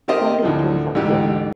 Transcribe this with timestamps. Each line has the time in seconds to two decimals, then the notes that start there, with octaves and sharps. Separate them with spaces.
0.08 D#3 C4 G4 A#4 C5 D#5
0.43 D2 A2 F3
0.95 A1 D2 G#2 G4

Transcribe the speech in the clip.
公立中小学。